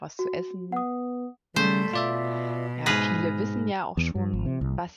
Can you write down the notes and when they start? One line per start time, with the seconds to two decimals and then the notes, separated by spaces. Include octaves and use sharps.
0.19 F#4
0.72 B3 F#5 D#6
1.56 C#3 G3 A3 C5
1.93 B2 F4 D5 E5
2.86 G#2 G#4 B4 F6 A#6
3.97 E2
4.15 G2
4.33 G#1
4.46 C3
4.61 C2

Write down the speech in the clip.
was zu essen und ja, viele wissen ja auch schon, was